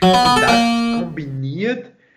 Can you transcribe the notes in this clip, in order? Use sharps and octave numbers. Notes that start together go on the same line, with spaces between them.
F#3
B3
B3
A4
A#3